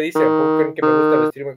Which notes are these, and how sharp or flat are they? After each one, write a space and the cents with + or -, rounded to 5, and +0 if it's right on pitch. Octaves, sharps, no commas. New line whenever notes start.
D#3 +15
D#3 -20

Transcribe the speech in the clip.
dice, ¿a poco creen que me gusta vestirme